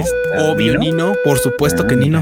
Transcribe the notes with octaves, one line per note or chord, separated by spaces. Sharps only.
C5
B4
C5
B4
C5
B4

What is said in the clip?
Esta, Obvio, Nino. Por supuesto Ah, que Nino.